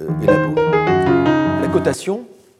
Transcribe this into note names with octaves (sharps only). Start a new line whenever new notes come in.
D#2
D#3 C5
D#3
A#4
D#2
G#4
F#2 F#4
C#3 F4
C#3 D#4
F#2
F#2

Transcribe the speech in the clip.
élaboré. La cotation